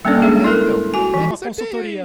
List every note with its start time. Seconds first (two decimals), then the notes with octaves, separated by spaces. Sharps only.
0.05 G3 A#3 C#4 D4 A4 D5
0.22 G#3 G#4 E5
0.44 E4 A4 A#4
0.94 F#4 G#5
1.14 E3